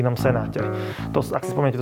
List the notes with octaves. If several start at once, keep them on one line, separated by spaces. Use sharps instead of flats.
A1
G#2 F#3
A1
F#3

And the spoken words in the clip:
inom senáte. To, ak si spomeniete,